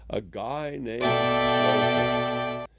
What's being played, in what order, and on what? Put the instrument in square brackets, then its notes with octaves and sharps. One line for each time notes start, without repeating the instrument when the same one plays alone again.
[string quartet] B2 A4 E5 [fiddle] D5 G5